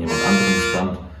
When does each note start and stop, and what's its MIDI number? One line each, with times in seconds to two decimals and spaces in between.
0.08 0.78 58
0.08 0.78 65